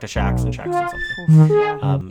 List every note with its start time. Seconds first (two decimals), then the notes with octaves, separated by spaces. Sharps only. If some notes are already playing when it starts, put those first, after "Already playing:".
0.15 B1
0.66 F4
0.91 A6
1.28 D#3
1.50 G#4
1.83 C#3